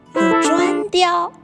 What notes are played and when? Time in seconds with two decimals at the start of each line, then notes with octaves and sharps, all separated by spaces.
0.16 E4 C5
0.31 A4
0.45 D4 A4
0.59 F4 F5